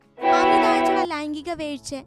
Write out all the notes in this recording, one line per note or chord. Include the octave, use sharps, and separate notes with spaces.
B3 E4 F#4 C#5 E5 G5